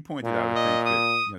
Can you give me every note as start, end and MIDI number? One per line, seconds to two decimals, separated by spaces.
0.24 1.21 46
0.55 0.80 75
0.86 1.28 87